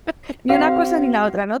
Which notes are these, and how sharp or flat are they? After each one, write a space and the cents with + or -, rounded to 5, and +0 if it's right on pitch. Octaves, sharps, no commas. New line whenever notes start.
C4 +0 F#4 +40 F5 -10